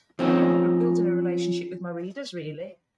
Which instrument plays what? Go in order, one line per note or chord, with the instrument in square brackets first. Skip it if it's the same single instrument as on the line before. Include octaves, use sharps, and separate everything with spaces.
[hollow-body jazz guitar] F3 C4 C#4 D#4